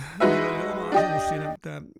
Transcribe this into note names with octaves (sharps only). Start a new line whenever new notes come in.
G#3 D#4 F#4 B4 E5
D4 G4 D#5